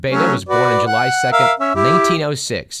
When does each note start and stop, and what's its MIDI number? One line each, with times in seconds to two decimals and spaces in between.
0.10 0.34 54
0.10 0.34 57
0.10 0.34 61
0.49 0.82 66
0.49 0.82 71
0.49 0.82 74
0.87 1.27 78
1.32 1.52 70
1.32 1.52 76
1.32 1.52 77
1.60 1.71 61
1.60 1.71 76
1.75 2.13 64
1.75 2.13 67
1.75 2.13 86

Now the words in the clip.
Bethe was born on July 2, 1906,